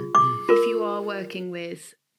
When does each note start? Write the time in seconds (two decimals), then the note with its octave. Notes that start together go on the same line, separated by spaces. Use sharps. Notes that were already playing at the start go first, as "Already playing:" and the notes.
Already playing: F4 G#4
0.15 D6
0.49 F4 A#4